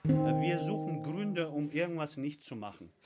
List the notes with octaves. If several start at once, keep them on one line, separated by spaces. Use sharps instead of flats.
D#3 C4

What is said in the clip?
wir suchen Gründe, um irgendwas nicht zu machen.